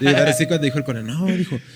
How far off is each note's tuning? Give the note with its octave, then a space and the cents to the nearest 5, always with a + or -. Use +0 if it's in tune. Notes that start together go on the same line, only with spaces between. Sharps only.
D#5 -5